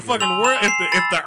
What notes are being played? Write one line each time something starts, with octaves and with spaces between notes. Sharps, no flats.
G#5 C6 E6 F7
E7
C7
B5 E6 A6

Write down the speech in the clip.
fucking world if the if the